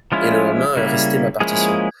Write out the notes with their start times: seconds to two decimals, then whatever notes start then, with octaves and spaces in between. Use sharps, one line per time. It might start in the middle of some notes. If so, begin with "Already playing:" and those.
0.12 F3 G#3 C#4 E4 F4
0.77 C#3 G3 A#3 E4
1.40 F3 G#3 A#3 C#4 E4 G#4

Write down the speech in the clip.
et le lendemain, euh, réciter ma partition.